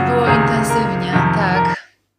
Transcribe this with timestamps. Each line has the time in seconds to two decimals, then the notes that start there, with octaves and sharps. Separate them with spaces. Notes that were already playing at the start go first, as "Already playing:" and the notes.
Already playing: F#2 C#3 F3 F#4
0.26 C#2 C3 D#3 G#4
0.69 A#4
1.13 F2 C3 D#3
1.55 A#4